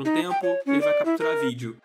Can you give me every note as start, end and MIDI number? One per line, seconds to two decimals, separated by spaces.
0.05 0.20 63
0.30 0.39 79
0.43 0.60 73
0.66 0.80 61
0.81 1.04 74
1.05 1.15 64
1.20 1.48 70